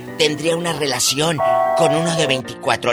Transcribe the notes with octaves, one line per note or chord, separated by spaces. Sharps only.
E5 F#5 G5 A#5 C#6
C5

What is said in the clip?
tendría una relación con uno de 24?